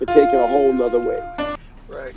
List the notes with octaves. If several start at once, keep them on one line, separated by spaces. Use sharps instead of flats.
F4
D4